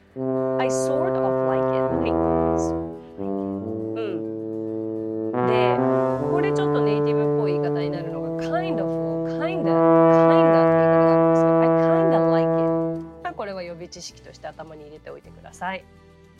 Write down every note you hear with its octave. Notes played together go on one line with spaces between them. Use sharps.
C3
E2
G2
A2
B2
C3
D3
E3
E3